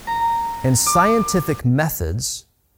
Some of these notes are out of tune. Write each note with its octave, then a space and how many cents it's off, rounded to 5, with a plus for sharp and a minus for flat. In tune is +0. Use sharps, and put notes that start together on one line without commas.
A#5 -10
D6 +25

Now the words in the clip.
and scientific methods